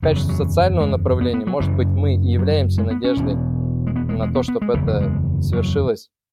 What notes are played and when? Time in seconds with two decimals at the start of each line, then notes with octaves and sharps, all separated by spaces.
0.02 F#1 E2 C#3 E3
0.16 F#3
0.29 F#3
0.81 G#3
1.21 B3
1.34 B3
1.47 F#3
1.60 F#1 F#2 C#3 E3
2.38 F#3
2.78 G#3
2.90 B3
3.04 C#4
3.17 E1 E2 B2
3.87 G#3
3.96 B3
4.09 G#3
4.22 G#3
4.35 B3
4.48 B3
4.62 G#3
4.73 F#1 E2 C#3 E3
4.88 F#3
5.01 G#3
5.53 F#3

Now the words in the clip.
качестве социального направления, может быть, мы и являемся надеждой на то, чтобы это свершилось,